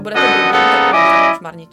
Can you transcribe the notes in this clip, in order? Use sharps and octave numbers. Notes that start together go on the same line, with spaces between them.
F#2 D3 B3 A4 D#5
C#3 A#3 B3 D#4 A4
C#4 E4 D5 D#5